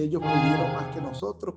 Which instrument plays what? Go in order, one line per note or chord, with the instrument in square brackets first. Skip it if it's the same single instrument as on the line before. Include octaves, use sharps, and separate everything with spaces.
[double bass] D#3 [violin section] G#4 F5 G#5
[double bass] C3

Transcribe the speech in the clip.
ellos pudieron más que nosotros,